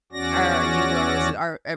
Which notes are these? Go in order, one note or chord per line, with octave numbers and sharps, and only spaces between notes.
E2 C#4 F#4 D5 A#6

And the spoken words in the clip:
are you doing Roses? Are